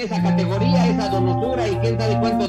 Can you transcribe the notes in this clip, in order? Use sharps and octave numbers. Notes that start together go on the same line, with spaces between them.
F3
A#2
A#2
F3
C4
C4
A#2
C4
A#2
A#2
A#2
A#2
A#3
A#2